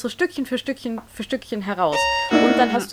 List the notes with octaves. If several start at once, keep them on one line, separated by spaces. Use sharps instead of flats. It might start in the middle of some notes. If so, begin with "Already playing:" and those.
C#5 A#5
D2 A#3 D#4 E4 F#4 D5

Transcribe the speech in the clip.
so Stückchen für Stückchen für Stückchen heraus. Und dann hast